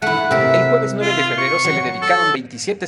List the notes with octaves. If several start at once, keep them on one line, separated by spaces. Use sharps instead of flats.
A3 E4 F#5
C3 A#4 E5
F4
C#6
F#3
A4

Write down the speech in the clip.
El jueves 9 de febrero se le dedicaron 27